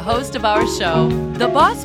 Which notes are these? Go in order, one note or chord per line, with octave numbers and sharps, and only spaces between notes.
A4 C#5
E4 F#4 G#4 A5 A#5 C6
D#3 A#3 F#4
F4 F#4 E5 F5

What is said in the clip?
host of our show, the boss